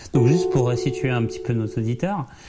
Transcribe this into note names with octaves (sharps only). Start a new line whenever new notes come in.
F4 F#4 A4